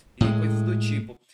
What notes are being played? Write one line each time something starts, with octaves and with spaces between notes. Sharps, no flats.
A2 G#3